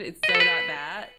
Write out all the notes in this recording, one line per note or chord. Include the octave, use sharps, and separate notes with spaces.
D#5
B4
A4
B4